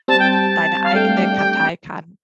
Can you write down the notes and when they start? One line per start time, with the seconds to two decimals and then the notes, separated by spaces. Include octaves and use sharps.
0.08 G3 C4 A5
0.19 G5
0.30 A5
0.83 F5
0.95 A3 D4 G5
1.17 D4 G4
1.39 D4 G4